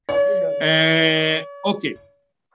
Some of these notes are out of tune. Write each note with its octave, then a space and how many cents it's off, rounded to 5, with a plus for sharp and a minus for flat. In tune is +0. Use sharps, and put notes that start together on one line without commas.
C#5 +40